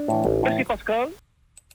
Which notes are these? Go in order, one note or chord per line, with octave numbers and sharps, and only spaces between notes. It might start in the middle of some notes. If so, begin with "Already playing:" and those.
Already playing: D4
A2 E3
A1
A2 E3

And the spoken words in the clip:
Merci Pascal.